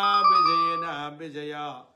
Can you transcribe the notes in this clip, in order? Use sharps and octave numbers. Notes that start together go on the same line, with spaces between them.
D#6
D#6
D6
D#6
D6